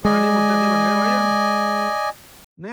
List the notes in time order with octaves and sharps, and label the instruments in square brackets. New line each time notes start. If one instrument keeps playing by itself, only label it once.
[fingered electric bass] G#3 [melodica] D5 D#5 G#5